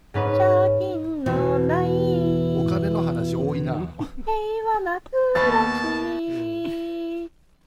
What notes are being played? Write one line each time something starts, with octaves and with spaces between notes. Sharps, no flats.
G#2 C#4 B4
E2 B2 E3
D#2 A#3 B3 A5 B5 C#6 A6